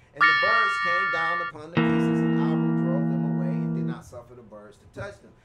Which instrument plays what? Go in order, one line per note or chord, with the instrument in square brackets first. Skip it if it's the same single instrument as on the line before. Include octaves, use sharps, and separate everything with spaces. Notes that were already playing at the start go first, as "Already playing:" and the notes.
[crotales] D6 F6 A6 A#6 C#7
[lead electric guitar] E3 A#3